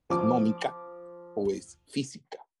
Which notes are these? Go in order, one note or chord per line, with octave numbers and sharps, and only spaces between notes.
F3 D6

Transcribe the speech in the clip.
es nómica o es física,